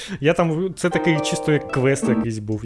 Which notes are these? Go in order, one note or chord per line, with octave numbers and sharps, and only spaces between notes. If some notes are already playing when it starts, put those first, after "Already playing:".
D#4 F4 A#4 C5 G5
D5
E5
A3 A#3 D#4 E4 G4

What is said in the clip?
Я там, Це такий чисто як квест якийсь був.